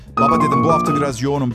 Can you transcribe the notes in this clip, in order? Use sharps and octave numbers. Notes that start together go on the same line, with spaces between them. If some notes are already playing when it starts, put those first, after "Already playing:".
A#2 D#6
C#6
A#1
C6
A#2 C#6
A#1 D6
D3 D#6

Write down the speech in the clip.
Baba dedim bu hafta biraz yoğunum.